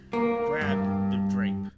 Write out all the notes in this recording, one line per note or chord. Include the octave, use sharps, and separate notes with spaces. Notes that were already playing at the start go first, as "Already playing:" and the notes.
A#3
G2